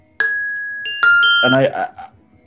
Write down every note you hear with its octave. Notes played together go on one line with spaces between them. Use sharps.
G#6
F7
F6
G7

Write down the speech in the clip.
And I